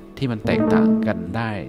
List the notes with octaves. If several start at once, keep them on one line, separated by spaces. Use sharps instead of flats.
A#2
A3
D#4
A3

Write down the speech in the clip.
ที่มันแตกต่างกันได้